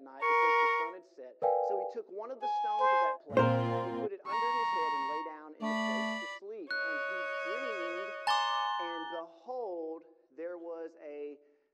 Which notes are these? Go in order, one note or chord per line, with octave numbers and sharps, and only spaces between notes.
A#4 C#6
A#4 B4 D5 F5 G5 G#5
G#5
C5
A#2 C4 F4 A#4 C5
A#5 C#6
A3 D5 B5
C#5 D#5 F#6
G#5 A#5 C6 D6 A6 G7